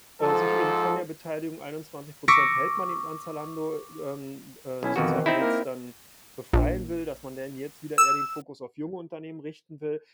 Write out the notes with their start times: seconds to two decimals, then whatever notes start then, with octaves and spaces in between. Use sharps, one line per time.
0.21 G#2 F3 A4
2.28 C#6 D6 E6 A#6 B6 C#7
4.83 B1 C#4 E4
4.96 F2 B2 D#3 E3 F#4
5.26 C4 D#4 E4
5.40 A#3 A#4
6.53 A#1
7.98 E6